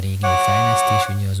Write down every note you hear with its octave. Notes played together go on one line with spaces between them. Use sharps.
C#5 F#5 D6